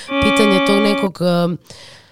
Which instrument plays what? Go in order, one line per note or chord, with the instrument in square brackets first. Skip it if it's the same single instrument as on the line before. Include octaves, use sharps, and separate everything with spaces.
[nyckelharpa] C#4 D6